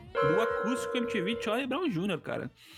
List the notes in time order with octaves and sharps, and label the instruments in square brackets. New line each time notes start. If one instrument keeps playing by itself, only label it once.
[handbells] A#4 B4 C#5 C6 E6